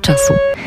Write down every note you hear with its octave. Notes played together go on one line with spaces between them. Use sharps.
C#5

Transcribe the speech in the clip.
czasu.